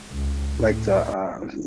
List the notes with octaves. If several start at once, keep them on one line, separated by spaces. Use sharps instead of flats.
C#2
A2